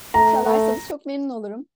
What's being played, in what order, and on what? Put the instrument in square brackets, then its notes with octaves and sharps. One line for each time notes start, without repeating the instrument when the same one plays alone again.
[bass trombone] A3 [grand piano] A#5
[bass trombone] A3